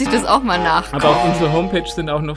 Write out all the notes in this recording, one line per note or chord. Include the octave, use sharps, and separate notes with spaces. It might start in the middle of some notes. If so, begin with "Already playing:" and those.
F#2
G#2
A#2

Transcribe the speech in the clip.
ich das auch mal nachkochen. Aber auf unserer Homepage sind auch noch